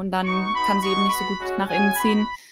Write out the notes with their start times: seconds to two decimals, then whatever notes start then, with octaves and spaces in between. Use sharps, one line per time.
0.24 B3 D#4 F#4 C#6
0.52 B3 D#4 F#4 B5
0.81 G#3 B3 D#4 F#4 C#6
1.09 B3 F#4 B5
1.38 G#3 C#4 F#4
1.66 G#3 C#4 F#4 G#5
1.96 B3 D#4 F#4 B5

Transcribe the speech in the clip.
Und dann kann sie eben nicht so gut nach innen ziehen.